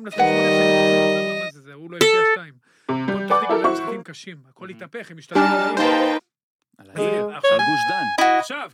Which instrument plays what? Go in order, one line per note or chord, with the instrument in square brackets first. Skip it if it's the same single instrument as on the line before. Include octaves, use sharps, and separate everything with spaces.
[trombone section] D#3 [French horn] G3 [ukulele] B4 F#5 [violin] D#5
[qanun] A4
[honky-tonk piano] C3
G3 G6
B4 D5 F#5 G#5 D6
E4 A4 A#4
E4 F#4 C5 C#6
A#3
[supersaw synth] G3 D4 [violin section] D#4 A5 [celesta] G4 G#5 [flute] F6
[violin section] A#3 B4 G5 [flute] D#4 [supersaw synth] C5 A5
[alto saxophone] G#3
C#5
G#5
[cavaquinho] E4 F#4 [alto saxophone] D#5